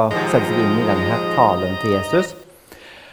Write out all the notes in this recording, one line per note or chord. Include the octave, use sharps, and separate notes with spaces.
G#2 C3 D#3 F3 G#3 D#5 A#5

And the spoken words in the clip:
sette seg inn i denne talen til Jesus.